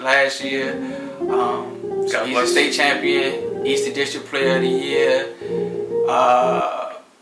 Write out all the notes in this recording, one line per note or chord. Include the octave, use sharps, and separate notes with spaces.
C#3 G3 C#4
C4
A#3
C4
C#4
C#4
F4
G4
A#2 G3 G#4
G#4
G4
C3 G3 F4
D#4
F4
G4
A#4
A#2 G3 A#4
G#4
G4
G#4
A#2 F3 G#4
G4
G4
A#4
A#2 F3 G#4 A#4
G#4
G#4
A#4
A#2 F3 G#4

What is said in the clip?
last year. Um, so he's a state champion, Eastern District Player of the Year. Uh,